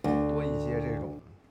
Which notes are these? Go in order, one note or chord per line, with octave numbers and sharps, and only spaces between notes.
D2